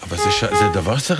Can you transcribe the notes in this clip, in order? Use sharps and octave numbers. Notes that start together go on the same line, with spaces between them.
G#4
G#4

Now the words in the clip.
אבל זה, ש... זה דבר שצריך